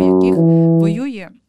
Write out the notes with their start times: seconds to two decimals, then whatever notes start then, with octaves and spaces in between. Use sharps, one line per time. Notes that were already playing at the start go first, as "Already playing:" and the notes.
Already playing: F#2
0.36 E3